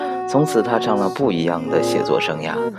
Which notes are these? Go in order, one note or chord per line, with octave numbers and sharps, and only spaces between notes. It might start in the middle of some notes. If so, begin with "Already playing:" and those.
Already playing: F#4
B2
A#2 G#4
B2 A#4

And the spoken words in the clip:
从此踏上了不一样的写作生涯，